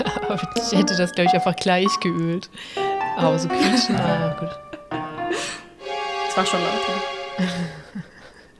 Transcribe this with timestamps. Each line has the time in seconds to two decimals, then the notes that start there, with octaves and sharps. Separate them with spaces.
0.05 G#4
0.23 F#5
0.38 D#6
0.56 A#3
0.75 D4
0.87 G#6
1.26 F#5
1.86 C#6
2.77 G4
3.01 A5
3.21 C4
3.50 F#4
3.93 C#2
4.08 D5
4.91 D#3
5.18 F4
5.82 G4 G#4 C#5 F5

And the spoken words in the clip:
aber ich hätte das, glaube ich, einfach gleich geölt. Aber so quietschen, na gut. Es war schon laut, ja.